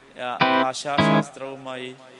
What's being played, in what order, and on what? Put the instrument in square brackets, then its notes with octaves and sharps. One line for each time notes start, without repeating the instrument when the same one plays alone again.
[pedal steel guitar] C4 E4 G4 B4
D#3 G#3 C#4 E4